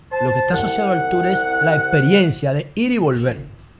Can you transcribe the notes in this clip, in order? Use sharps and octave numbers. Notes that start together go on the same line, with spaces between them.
C5 A5
C2 F#5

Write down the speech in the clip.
Lo que está asociado al tour es la experiencia de ir y volver.